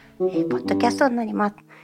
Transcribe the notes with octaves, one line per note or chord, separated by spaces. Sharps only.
F#3
E3
B2
G2